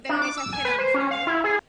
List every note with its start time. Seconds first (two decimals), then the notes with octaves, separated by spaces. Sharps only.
0.09 D4
0.22 D6
0.38 E6
0.53 G#5
0.65 B4
0.78 C5
0.94 C#4
1.11 F5
1.27 E4
1.44 G#4